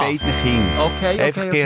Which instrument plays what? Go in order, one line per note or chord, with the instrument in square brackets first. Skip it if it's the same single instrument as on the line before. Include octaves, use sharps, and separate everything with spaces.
[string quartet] D2 G6